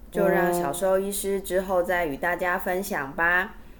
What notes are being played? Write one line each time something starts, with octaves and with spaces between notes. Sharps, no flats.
F3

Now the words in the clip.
就让小兽医师之后再与大家分享吧。